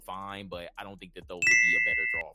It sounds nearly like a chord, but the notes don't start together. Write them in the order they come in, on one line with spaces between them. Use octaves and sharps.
E7 B6 C7